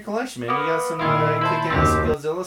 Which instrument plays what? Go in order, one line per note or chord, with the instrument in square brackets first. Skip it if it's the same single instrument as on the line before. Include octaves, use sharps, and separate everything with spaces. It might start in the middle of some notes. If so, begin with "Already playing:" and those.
[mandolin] A#3 B3
[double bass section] A#2 D#3 [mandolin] E4 F4 G#4
[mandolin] E4 C5 A5
[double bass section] F#1 D#2 D#3 [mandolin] C4 D#4 G4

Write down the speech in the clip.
collection, man. You got some uh, kick-ass Godzilla